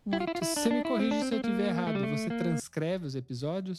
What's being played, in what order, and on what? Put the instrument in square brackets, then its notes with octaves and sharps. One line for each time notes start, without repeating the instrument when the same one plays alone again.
[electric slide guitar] E4
F4
E4
F4
E4
D4
D4
E4
C4
D4
C4
C4
A#3
A3
G3
A3
A#3